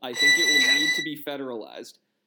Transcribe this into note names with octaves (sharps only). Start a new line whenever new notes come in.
B6